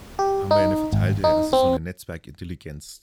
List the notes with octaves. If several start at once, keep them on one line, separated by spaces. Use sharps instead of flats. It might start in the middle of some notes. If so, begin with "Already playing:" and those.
G4
D#4
G#1
D#4
C4